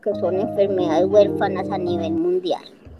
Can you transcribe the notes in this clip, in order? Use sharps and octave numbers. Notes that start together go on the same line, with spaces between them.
G#2 D#5
D#5
D#3 F5
D#5
G#2 G4
D4
D#3 D#4
F4
G2 G4
G4
D#3 F4
A#4
G#4
G2 C5
D5
D#3
D#5
G2 F5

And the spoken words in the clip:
que son enfermedades huérfanas a nivel mundial.